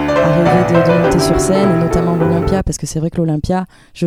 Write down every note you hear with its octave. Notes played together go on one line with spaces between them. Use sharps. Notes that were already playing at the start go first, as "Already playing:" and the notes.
Already playing: D2 D3
D5
C5 E5
B1 A2 E3 D5 F#5
C5 E5
B4 D5
F#1 F#2 D3 G4 B4
E4 G4
F#4
A4
B1 B2 E4 G4
F#4 A4
G1 G2 D3 G4 B4
A4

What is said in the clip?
rêver de, monter sur scène et notamment l'Olympia parce que c'est vrai que l'Olympia, je